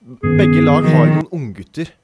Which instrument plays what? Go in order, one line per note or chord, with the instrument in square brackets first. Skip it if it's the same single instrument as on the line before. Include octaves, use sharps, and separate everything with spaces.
[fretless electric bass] G2 D#3 C#4 [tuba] B3 [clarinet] G#4
[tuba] B2 [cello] D#3 [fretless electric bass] F3 F#3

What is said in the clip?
begge lag har jo noen unggutter.